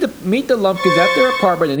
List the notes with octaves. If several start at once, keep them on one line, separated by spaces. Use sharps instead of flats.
C5 C#6 A6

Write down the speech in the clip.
to meet the Lumpkins at their apartment and